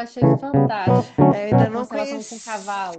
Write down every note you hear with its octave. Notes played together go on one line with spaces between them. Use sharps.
C#3 E3 A3
C#3 G3 B3
B2 F#3 B3
D3 F#3 A3 C#4
B2 F#3 C#4